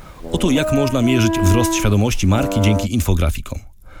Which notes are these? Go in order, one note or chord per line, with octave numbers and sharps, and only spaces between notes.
E2
D#4
E4
G2